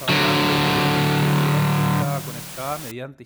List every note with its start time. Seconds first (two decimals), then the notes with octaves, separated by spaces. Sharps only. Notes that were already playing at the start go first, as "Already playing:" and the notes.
0.09 D3 F#3